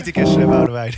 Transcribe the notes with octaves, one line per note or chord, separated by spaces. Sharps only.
F#2 D#3 G3 C4 E4
D#3 G3 C4 E4